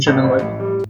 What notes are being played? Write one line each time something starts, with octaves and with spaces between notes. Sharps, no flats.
A1
A1
A2
G3